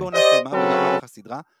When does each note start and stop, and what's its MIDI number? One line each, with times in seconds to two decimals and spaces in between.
0.14 0.38 67
0.14 0.38 72
0.14 0.38 74
0.14 0.38 75
0.53 0.97 49
0.53 0.97 54
0.53 0.97 60
0.53 0.97 61
0.53 0.97 69
0.53 0.97 71